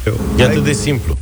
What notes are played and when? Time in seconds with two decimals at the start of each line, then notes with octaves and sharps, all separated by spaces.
0.16 D2 G#2 C3 F#3 A3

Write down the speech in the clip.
greu. E Ai- atât de simplu.